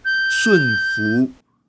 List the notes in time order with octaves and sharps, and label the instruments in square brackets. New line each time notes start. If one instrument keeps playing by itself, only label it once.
[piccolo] G6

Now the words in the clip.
顺服